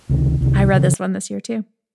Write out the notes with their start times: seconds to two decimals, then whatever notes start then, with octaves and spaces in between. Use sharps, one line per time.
0.09 C#2 C3 D#3
0.41 C2 C3 D#3
0.74 C#3 E3 C4